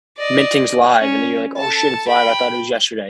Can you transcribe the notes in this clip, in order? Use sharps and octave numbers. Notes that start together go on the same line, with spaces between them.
D5 D#5
C#4
A4 A5
G5 B5